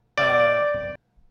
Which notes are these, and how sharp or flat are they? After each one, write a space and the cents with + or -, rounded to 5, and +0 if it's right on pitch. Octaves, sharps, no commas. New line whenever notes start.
D5 +0 G5 -10